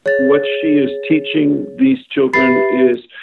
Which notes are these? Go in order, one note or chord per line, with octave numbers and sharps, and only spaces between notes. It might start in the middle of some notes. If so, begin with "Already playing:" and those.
G#4 C#5 A6
G4 B4 E5 B5 A6 C7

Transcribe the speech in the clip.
what she is teaching these children is